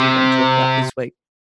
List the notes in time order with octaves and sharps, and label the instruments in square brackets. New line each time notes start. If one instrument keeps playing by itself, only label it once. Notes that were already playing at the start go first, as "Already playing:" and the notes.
Already playing: [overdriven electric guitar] C3